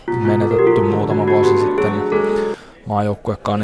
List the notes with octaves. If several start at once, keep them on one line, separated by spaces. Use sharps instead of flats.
B2 F4
B2 F4
B2 A4
A#4
F#3 G4
F4
A3
D3
D3 F#4
A3 F#4
B3 G4
D4
F#3 G#4
F#3
G#3 A4
G#3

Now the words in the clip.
menetetty muutama vuosi sitten. Maajoukkuekaan